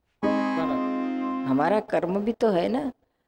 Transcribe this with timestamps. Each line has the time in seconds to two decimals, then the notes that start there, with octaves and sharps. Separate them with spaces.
0.23 G#3 C4 D#4 G#5 B5 C#6
0.63 F4